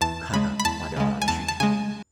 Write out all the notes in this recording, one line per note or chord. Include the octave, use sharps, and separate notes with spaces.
E2 A5
C#3 G#3 B5
B5
E2 A5
C#3 G#3
G#5
E2 A5
A5
C#3 G#3 G#5